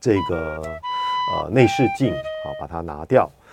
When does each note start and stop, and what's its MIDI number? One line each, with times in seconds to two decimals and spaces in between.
0.16 0.28 83
0.31 0.56 70
0.62 0.77 76
0.83 1.40 83
1.58 1.96 79
2.03 2.22 75
2.24 2.60 75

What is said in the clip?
这个呃内视镜，好，把它拿掉。